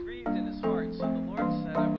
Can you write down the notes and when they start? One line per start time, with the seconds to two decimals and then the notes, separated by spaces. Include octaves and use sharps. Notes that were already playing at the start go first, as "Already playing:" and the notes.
Already playing: F4
0.26 G3 A#3 D4
0.63 F3 A3 C4 A4
1.00 F3 A3 C4
1.37 E3 G3 A#3 D4 F5
1.75 E3 G3 A#3 D4 E5